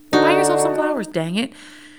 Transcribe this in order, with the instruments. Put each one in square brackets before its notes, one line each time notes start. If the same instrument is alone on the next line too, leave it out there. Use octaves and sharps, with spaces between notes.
[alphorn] D3 [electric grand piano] D4 F#4 [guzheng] D#4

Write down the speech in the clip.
buy yourself some flowers, dang it.